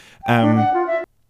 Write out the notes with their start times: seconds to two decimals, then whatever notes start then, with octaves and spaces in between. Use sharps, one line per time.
0.23 G5
0.42 D4
0.56 F#5
0.74 F4
0.87 E5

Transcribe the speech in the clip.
Ähm,